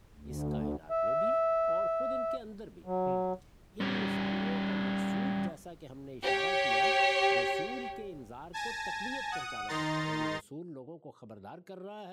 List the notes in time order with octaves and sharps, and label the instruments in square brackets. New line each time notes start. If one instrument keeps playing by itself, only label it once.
[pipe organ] D2
[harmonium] E5
F#3
[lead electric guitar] G3 C#4
[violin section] G4 C#5
[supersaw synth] G#5 A5 G#6 A#6
F#5 D#6
D#3 D#4 A#5 C6 A6